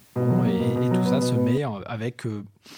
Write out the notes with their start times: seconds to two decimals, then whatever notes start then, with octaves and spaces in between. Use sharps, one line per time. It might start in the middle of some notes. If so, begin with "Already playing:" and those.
0.16 B2
0.30 F#3
0.46 A#3
0.60 B2
0.75 B2
0.91 F#3
1.05 B3
1.21 B2
1.36 B3